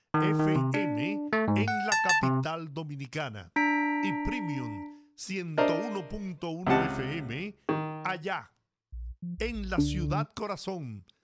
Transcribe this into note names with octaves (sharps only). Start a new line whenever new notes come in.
D#3
D#3
C3
D4
A3
G#2
F#5
A5
A5
C3
D4 A#5 B6 D7
D4 A#4 C5 D#5 E5 A#5
C#2 C3 G4 D#5 F#5 A5
D#3
A#1
F3
A#1
A1
C#2 D3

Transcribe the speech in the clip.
FM en la capital dominicana y Premium 101.1 FM allá en la ciudad corazón,